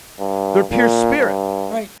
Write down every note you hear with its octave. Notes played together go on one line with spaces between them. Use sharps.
G2
A#2
G2